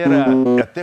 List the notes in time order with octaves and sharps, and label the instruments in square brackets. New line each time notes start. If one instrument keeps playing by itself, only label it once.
[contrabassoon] C#3
C3
B2